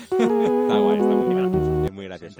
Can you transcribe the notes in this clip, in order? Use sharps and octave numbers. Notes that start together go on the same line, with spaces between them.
F#4
A#3
G#4
B3
G#3
B3 F#4
F#3
D#2 F#4